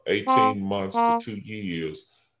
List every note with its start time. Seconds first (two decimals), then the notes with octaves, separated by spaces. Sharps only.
0.27 C4
0.95 A#3